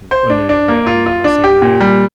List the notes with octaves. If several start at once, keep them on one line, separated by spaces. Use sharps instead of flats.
C5
D4
D4
A#3
F4
F4
D4
G4
A#2
G3